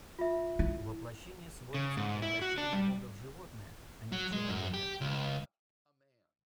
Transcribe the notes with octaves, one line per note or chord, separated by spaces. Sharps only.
F4 E5
E4
C#3
G#2
E4
F#4
D4
G3
F#3
G#3
F#2
G4
C#2